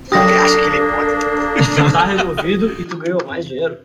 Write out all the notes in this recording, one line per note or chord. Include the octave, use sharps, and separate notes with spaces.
F#3 A#3 D4 G4 A4 D#6 A#6